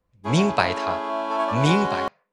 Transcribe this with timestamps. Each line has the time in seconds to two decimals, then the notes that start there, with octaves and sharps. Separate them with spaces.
0.25 A3 C#4 E4 G#4
0.36 F#4
0.48 G#4
0.60 G#4
1.30 A4
1.38 C#5
1.48 D5
1.56 B4
1.65 G#3 C#4 F#4